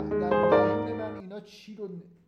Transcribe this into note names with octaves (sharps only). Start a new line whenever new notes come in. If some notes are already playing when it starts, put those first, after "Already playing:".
Already playing: D#2 G#3
G#3
G#3 G#4 C5
C5
G#2 A#4 D5